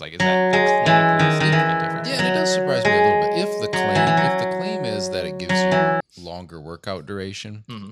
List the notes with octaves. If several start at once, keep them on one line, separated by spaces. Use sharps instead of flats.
F#3
G#3
E3
D#3
D#3
E3
F#3
G#3
F#3
E3
E3
F#3
F#3
E3